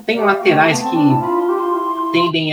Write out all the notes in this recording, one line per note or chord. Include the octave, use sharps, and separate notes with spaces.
D5
G4 E5
F5
A3 G5
A5
B3
C4
D4
E4
F4 B5
F4 C6
G4
F4 C6
E4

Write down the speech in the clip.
tem laterais que tendem